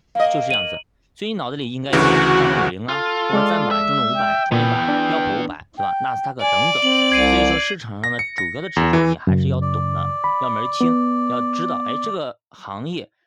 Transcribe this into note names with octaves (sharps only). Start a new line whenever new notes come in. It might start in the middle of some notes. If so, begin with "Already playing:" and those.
A#3 D#5 F5
D#7 F#7
D2 C#3 E3 F#4
F4 A4
G#3 D5 F6
E5
G5
A#2 E3 B3 G5
D4
G5
D5 G#5
C4 F#7
C2 G#6 C7 D#7
A#6
C#7
A#6
E2
E3
F#2 C#3
D5
B5
B3